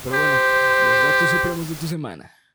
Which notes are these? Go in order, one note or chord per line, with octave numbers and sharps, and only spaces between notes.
G4 C5